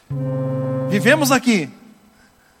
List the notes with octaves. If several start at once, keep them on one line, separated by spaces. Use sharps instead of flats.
A#2 C#3 C4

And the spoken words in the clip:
Vivemos aqui,